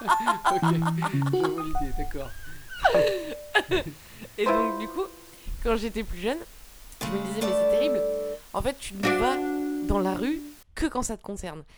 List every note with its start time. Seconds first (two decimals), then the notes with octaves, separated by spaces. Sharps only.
0.12 A5
0.47 G5
0.62 E3
1.13 C#3
1.33 F#4
1.58 D#6
1.75 F#5
2.95 D5
4.46 E4 F4 B4 C5
7.01 C#3 G#3 A3
7.41 G2 A3 A4 D5
9.03 D4 F#4 D5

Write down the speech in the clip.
ok, je vois l'idée, d'accord. Et donc, du coup, quand j'étais plus jeune, je me disais, mais c'est terrible. En fait, tu ne vas dans la rue que quand ça te concerne.